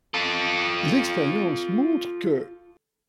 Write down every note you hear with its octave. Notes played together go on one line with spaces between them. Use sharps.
F4 A4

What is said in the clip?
L'expérience montre que